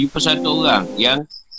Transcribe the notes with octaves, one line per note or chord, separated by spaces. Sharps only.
G2 F3 C4
D#3 G#3 B3 D#4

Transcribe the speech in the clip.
jumpa satu orang yang